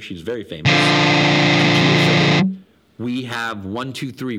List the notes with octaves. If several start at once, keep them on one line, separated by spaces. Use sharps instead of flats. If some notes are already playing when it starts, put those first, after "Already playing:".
D3 F3